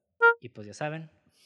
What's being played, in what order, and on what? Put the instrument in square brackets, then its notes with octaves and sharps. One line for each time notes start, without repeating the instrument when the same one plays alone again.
[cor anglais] A#4